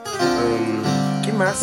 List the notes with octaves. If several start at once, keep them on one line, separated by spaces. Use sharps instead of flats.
G#4
G4
D3 F3 C4 F4
D3 G3 C4
C4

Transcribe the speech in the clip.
em, ¿Qué más?